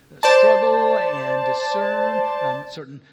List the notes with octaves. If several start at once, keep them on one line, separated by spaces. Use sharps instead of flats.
C5 D5 A5